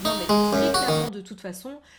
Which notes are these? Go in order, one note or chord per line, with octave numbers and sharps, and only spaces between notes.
D#4
G#3
F#2
F#4
D#3